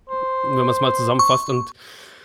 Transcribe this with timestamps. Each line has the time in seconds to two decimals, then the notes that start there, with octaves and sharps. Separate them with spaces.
0.09 C5
1.19 C#6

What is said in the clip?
wenn man es mal zusammenfasst und